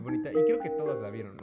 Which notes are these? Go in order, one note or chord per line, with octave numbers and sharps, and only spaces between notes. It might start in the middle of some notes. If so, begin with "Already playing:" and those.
D#4
A#4 F5
C#4
G4 C5